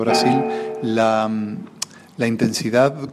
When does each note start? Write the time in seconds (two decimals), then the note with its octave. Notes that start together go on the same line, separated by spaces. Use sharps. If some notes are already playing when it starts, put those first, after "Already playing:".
0.08 A#3 F#4 A4 D#5 G5